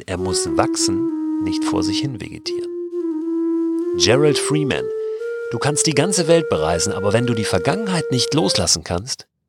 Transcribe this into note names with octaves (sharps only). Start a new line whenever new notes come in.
F#4
E4
E4
D#4
F4
F4
E4
D#4
E4
F4
G4
A4
A#4
A4
A4
B4
A#4
A#4
C5